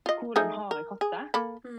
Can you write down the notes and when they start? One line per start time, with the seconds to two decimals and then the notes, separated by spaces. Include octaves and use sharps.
0.06 F4 D#5
0.36 A3 D#4 G#4
0.71 A#4
1.01 G#4
1.34 A#3 A4 B5